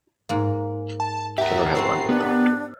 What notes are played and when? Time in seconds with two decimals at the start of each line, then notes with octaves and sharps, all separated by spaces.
0.29 G#2 A#3
1.00 A5
1.38 G4 A#4 E5 F#5
1.75 C4 C#4 E4 C7
2.09 B3 D4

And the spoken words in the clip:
Cannot have one without two.